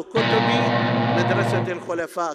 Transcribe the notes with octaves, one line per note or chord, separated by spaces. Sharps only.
C2 A#2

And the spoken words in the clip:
كتب مدرسة الخلفاء